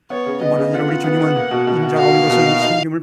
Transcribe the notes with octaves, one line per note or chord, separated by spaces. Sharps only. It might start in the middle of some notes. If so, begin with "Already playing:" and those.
B3 C#5
C#3
B3 D#5
C#3
F4 F#5
F4
B3
B3
A#3
B2
B2
F#4
F#4 F5
A#3
B2
D#4
D#4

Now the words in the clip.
뿐만 아니라 우리 주님은 인자가 온 것은 섬김을